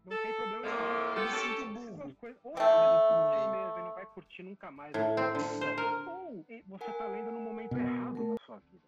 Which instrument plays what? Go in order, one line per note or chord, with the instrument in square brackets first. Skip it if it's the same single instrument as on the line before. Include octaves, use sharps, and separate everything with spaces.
[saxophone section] A4
F2 A2 A#3
B3 F4 G4 A4
C#4 G4 A4
[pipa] A3 C4
[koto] A2
C4
D3
C5
A#4
[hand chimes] A#4 F#5 G#5
[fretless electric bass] B2
[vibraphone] A3 A#4